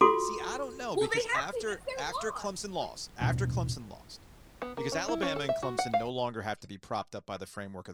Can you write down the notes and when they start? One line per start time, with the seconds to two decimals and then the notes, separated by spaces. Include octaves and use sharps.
0.01 F4 F#4 A4 C6 D6
3.20 D#1 A1 B2 D4
4.62 B3
4.77 A#3
4.92 C#4
5.08 E4
5.23 C#4
5.36 A4
5.49 E5
5.63 F#4
5.79 F#5
5.94 F5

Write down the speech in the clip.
See, I don't know Well, because to, after after loss. Clemson lost, after Clemson lost, because Alabama and Clemson no longer have to be propped up by the framework of